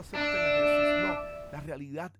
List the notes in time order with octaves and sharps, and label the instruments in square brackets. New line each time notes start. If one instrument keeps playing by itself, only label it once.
[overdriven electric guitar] D4 [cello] D5 E5